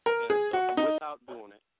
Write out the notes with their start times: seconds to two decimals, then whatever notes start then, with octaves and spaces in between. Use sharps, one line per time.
0.06 A#4
0.30 G#4
0.53 F#4
0.77 D#4